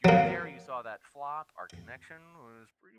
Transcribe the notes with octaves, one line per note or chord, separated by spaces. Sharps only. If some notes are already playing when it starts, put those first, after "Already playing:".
F#3 A#3